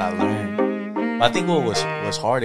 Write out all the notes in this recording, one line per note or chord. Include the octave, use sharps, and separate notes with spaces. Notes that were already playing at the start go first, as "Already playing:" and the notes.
Already playing: G#3
C4 D#4 G4 C5
C4 D#4 G4 C5
A#3 D#4 G4 C5
F3 D#4 G4 C5
D#3 G4 A#4 F5